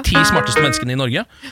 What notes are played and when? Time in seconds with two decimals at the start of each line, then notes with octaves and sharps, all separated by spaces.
0.15 G#3 C#4
0.36 B4
0.56 D#4 A#4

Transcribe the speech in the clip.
de ti smarteste menneskene i Norge,